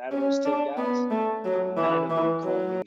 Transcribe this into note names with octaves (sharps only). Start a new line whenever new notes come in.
C#4
D4
B3
A3
F#3
E3
E3
F#3